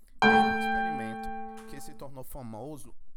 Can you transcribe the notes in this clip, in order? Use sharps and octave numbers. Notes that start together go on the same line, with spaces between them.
A3 G5